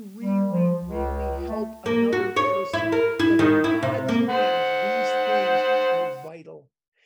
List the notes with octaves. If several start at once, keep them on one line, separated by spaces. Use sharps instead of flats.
G3
F3
C#2
A3
A#3
F#4
C#5
E4
A#4
E4
D#3
E4
C3
A#3
C5 F#5